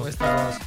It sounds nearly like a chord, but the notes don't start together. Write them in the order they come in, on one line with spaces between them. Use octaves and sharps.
B3 D#5 F5